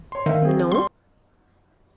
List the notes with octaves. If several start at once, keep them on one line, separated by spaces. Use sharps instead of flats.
C#5 C6
D#3 E5 F5
C4 G#4
G3 C6